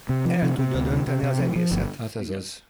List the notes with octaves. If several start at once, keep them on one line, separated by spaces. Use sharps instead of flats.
C3
F3
C3
C3
D2
C3
C3
C3
F3
F3
G1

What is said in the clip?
el tudja dönteni az egészet. Hát ez az.